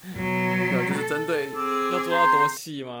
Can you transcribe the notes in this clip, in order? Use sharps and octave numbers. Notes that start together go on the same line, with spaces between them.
B2 F#3
A4
C4 G#4 D6 E6
A#5 C6 G6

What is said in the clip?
没有，就是针对要做到多细吗？